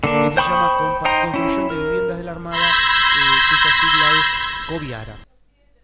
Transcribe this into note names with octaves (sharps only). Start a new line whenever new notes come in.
D3 A#3 D4
C5 G5 B5 C#6 D#6
D#4 C5 G5 A#5
C#4 E4
A#4
B5 C6 E6 G6 G#6 A#6